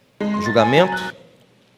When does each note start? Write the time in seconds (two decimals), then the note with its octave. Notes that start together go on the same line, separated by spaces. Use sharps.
0.20 G#3
0.34 C6
0.46 A6
0.60 G#5
0.77 F#3
0.92 F#6